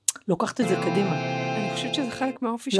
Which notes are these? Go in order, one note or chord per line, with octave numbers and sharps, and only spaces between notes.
C3 E3 A#3 F4 A4 C5 F5 G5